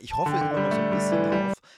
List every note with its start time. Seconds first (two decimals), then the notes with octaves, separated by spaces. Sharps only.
0.11 A5
0.26 D3
0.31 G5
0.41 D3
0.51 D5
0.57 G3
0.71 A3
0.92 G3
1.12 E3
1.32 G3